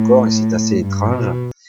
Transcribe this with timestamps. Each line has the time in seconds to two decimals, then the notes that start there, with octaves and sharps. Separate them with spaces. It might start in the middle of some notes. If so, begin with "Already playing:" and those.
Already playing: A2
0.82 G2
1.12 B2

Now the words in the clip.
corps et c'est assez étrange.